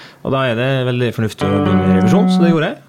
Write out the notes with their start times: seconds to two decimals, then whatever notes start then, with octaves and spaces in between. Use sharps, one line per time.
1.41 D3
1.66 F#3